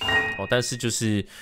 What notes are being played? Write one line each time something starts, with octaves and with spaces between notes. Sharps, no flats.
F7
A#6
D#7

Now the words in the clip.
哦，但是就是